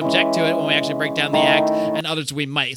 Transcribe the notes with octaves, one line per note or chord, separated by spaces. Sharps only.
E3 G#3 C#4
D#3 A3 E4 A4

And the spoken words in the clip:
object to it when we actually break down the act, and others we might.